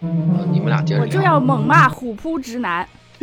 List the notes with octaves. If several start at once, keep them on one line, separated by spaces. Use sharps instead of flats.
E3
D#3
F#3
F3
D3
D#3
D#3
D3
D#3
D3
D#3
D3
D3
D#3